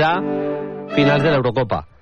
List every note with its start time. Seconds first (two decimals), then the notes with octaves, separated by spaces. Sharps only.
0.11 D3 G3 B3 D4
0.90 G3 B3 D4 E5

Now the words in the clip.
a finals de l'Eurocopa.